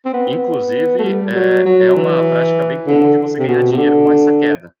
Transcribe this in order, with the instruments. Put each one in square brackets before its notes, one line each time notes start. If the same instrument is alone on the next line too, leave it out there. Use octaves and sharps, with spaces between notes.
[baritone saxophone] C4
B3
A3
G3
F#3
F#3
E3
D3
C3
B2
C3
D3